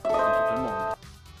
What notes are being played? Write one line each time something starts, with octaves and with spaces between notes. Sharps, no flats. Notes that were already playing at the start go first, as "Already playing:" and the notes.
A4 C5 D#5 E5